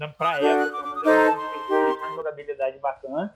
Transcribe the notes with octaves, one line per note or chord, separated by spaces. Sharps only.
D#6
F#6
D4 F#4 A4 G6
F#6
D6
D6
D#6
D#4 A4 C5 D6
A#5
A5
C6
D#4 G4 A#4
C6